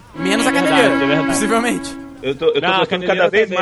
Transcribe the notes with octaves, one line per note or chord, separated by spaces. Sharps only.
C#4 E4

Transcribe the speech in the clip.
Menos É a caneleira. verdade, é verdade. Possivelmente. Eu tô, eu tô Não, gostando cada vez também.